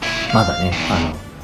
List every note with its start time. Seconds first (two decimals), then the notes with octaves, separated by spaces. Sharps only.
0.03 A#2 E4
0.30 F5
0.72 E2 D#3